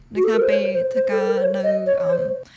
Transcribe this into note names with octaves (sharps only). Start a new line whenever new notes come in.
F#4
A4
A#4
C5
C#5
C5
C5
A4
A#4
C5
C#5
D#5
C#5
C#5
C5